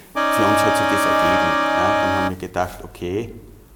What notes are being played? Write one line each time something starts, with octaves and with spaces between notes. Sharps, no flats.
C#4 D#4 D5 D#5 G#5 D6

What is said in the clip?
für uns hat sich das ergeben. Ja, dann haben wir gedacht, okay,